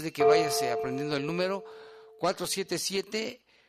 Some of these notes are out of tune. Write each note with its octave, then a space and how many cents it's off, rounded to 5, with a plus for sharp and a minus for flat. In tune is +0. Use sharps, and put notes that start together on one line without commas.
A4 +0 F5 +0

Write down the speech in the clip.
de que váyase aprendiendo el número 477